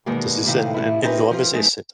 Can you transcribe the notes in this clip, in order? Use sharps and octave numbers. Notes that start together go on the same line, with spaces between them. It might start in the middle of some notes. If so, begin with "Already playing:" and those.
B2 D#3 G3 G#3 A#3
A2 C3 D#3 E4 F5
A2 E4
C4 D#4 G4 G#4 A#4 B4
F3 F4
G#3 A3 D#4